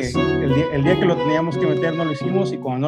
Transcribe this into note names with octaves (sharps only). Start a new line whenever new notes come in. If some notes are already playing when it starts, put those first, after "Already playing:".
D3 F#3 B3 E4 C#5
B4
D3 F#3 B3 E4 G#4
B4
C#3 F#3 B3 F#4 C#5
C#3 F#3 B3 F#4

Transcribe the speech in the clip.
que- el, día, el día que lo teníamos que meter no lo hicimos y cuando